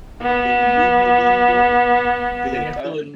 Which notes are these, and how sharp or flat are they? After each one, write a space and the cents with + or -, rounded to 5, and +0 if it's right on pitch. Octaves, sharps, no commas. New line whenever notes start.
B3 -25